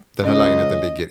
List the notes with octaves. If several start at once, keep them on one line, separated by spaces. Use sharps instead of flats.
C#2 C#4 D#5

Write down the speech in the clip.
den här lägenheten ligger